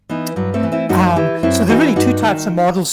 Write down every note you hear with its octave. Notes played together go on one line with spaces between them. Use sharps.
E3 B3 D#4
G2 F#3
A3 C4
E3
C4 E4
F#2 D#4 F#4
E3 E4 G4
F#2 C4 E4
E3 D#4 F#4
G2 D#4 F#4
D#3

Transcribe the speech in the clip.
Um, so there are really two types of models.